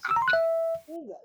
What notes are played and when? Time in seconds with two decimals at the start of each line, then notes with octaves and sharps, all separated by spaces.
0.11 E6
0.16 A#5
0.22 C6
0.28 F#6
0.33 E5